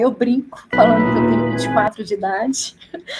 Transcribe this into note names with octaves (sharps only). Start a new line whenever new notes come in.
B1 D#4 B4 E5
D#2 A#2 E4 F4
G#1 G#5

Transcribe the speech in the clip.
Eu brinco falando que eu tenho 24 de idade.